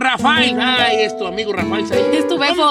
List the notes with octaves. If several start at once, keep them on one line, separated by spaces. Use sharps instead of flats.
A#3
A3 B3
A4 E5 F#5
A3 E4 G#4
C#4 D4 G4 A#4 B4 C#5